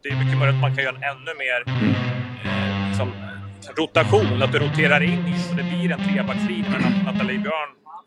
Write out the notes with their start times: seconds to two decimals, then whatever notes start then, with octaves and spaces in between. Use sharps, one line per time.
0.10 C3
1.67 C3
1.75 B2
1.84 G#2
1.92 B2
2.45 G2
3.96 B2
4.03 G#2
4.22 G#2
4.41 B2
4.61 D3
4.73 D#3
4.80 F3
5.06 F3
5.32 F3
5.58 F3
5.98 G3
6.28 G3
6.37 G#3
6.63 G3
6.81 F3
6.90 G3
7.15 G#3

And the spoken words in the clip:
Det är mycket möjligt att man kan göra en ännu mer mm. eh, som rotation, att du roterar in i så det blir en trebackslinje men att Nathalie Björn